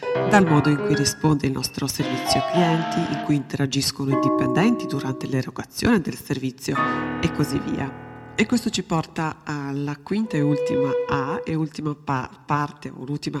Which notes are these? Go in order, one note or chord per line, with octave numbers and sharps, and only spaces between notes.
B4
C2
E3
B1
F6
G#3
G#6
E7
C4 D#4 F4 B4
F#4 E5 F5 G5
D#2 A3 F5 A5
D#4 F#4 D#5 C#6
D#1 B3 D#4 C#6 D#6 A6
B4